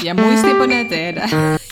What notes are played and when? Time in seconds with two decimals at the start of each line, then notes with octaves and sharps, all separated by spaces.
0.18 A3
0.44 G4
0.70 D7
1.32 D#3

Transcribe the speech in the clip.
Ja muistinpanoja tehdä